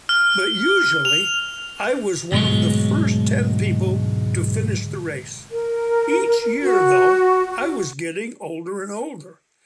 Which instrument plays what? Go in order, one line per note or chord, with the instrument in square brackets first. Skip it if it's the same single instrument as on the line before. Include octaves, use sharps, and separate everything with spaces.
[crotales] F6
F7
[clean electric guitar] D2 G#2 B2 F#3 G#3
[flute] A#4
F#4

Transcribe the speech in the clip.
But usually, I was one of the first 10 people to finish the race. Each year, though, I was getting older and older,